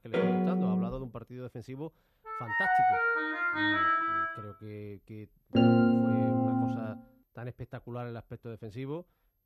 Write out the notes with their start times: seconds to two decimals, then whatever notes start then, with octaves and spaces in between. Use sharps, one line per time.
0.14 F#3 G#3 B3 A#4 B4
2.25 A4
2.47 A#5
2.63 F#5
2.92 A#4
3.16 D#4
3.32 F4
3.54 D#4
3.73 E4
4.00 E4
5.55 A#2 C4 F6